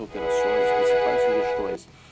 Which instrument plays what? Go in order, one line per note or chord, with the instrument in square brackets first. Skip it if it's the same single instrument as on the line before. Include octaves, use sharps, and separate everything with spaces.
[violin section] E4 G#4 B4 F#5